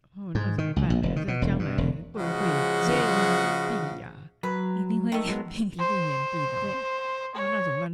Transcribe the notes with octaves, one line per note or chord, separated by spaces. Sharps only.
G#2
D#3
C#2
A#1
F1
D#3
B2
E1
G2
E1
C#3 F3 G#3 F#4
F#3 B4
D#3 A3
F#3 G#3 B3
C5
C#5